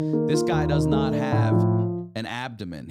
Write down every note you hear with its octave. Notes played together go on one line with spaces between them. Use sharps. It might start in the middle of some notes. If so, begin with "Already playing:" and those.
Already playing: D#3
A#3
F4
D#2
D#3
A3
D4
A2
F3